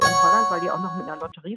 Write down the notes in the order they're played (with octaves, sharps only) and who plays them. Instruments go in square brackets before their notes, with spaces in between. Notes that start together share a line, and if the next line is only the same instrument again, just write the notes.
[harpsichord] C#5 F#5